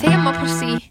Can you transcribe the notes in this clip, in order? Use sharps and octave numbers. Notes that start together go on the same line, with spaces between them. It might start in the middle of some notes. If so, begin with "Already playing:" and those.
E3